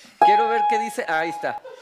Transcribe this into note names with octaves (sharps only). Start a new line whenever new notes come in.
G#5